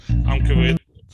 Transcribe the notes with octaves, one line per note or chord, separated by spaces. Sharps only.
A#1
A#1
A#1
E3